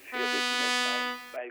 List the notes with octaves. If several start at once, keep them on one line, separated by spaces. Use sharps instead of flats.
B3